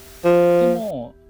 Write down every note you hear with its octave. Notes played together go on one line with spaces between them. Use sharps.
F3